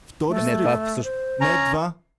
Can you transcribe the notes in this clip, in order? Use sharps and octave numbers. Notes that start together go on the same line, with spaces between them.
A3
C5
C#4 A#5